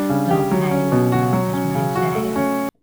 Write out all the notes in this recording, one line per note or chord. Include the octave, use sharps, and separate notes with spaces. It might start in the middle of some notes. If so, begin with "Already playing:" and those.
Already playing: G3 D4
C#3
G4
F#3
C#4
B2
F#4
F#3
C#4
C#3
F#4
A3
C#4